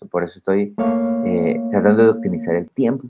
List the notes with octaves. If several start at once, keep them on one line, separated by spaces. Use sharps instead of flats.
A3 A#3 C#5 F5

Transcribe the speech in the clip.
por eso estoy eh, tratando de optimizar el tiempo